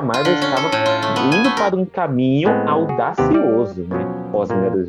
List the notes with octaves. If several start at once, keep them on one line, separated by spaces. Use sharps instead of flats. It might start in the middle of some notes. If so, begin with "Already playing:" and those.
F4
D3
C#4
A4
A2
F4
A3
B3
G#5
A3
A#4
A2 G#3 B3 C4
F#4 G#4
D#2 C3 B3 G4 F#5
G3 D5
B2 F3 F#3 C#4
A#2 A#3